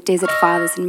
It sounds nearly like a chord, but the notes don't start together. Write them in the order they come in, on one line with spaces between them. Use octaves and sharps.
F6 C#6 D#5 E6